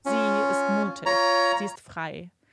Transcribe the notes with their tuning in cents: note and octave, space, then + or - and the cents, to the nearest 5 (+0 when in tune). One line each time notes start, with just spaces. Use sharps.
C#4 +5 F4 +0
F4 -10 C#5 +15 A#5 +10